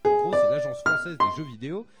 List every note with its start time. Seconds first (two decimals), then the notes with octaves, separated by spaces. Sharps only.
0.05 G#4
0.33 D5
0.86 F6
1.20 C6